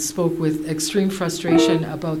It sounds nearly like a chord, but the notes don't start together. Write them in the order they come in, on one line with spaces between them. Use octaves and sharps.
G4 E4 F#4 A#4